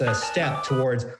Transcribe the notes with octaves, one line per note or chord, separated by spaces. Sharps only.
C#5 A5 D#6 F#6
A#4 D5 G#5 A5
C#4 G4 E6
D6
B4 B5 D#6